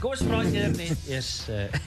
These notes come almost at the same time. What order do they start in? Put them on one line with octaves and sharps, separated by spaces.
F2 A#2 D3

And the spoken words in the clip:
Kom ons praat eers net eers uh,